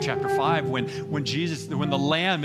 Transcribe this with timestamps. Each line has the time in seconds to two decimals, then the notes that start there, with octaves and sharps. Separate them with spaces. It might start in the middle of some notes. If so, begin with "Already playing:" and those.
Already playing: F2 C#3 E3 F#4 G#4
0.10 G4
0.25 G4
0.41 F#2 C#3 E3
1.05 G#2 E3
1.68 C2 A#2 F#3
1.84 F4